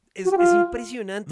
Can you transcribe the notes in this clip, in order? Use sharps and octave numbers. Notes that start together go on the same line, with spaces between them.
F#4
G4
F4